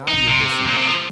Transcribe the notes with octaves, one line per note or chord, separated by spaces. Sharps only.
D#4
C3
A#2
C3
F3